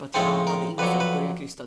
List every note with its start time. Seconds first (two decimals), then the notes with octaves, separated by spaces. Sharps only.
0.14 A2 F3 G#3 C4 A4
0.47 A#4
0.78 F2 D3 F#3 B4
1.00 B4